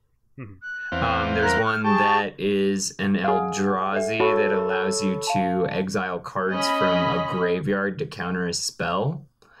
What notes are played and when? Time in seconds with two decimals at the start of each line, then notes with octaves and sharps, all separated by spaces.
0.62 F#6
0.92 E2 C4 F5
1.40 A#4 F#6
1.63 F6
1.84 G4 G#4 A5 C#6
3.24 G#4 F5 F#5
3.93 A4 E5
4.20 F#4 A4 C#5 B5 C#6
5.27 F5 A5
6.50 C#4 D#5 B5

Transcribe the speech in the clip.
Mhm. Um, there's one that is an Eldrazi that allows you to exile cards from a graveyard to counter a spell.